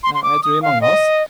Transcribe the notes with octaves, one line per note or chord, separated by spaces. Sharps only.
C6
C6
D6
D#6
F5
D#5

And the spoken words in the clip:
Og jeg tror i mange av oss.